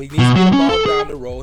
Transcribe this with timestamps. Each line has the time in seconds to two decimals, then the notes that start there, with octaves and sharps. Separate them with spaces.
0.19 B2
0.36 F#3
0.53 C#4
0.69 A4
0.86 G#4